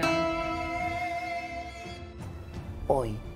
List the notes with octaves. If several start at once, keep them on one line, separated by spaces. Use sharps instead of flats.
E4 F5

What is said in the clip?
amo, mamá. Hoy